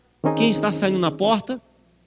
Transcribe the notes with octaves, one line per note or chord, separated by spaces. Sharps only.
D#3 C4 C#4 D#4 G#4